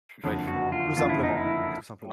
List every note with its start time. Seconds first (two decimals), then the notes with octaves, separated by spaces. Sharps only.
0.23 F#1 F2 D3
0.47 F#4
0.72 F4
0.96 F#1 F2 D3 F4
1.09 E4
1.23 D#4
1.37 E4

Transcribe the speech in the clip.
Tout simplement. Tout simplement.